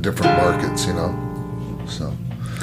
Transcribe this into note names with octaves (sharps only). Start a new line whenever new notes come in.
D3 G3 G#3 F4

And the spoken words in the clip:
different markets. You know, so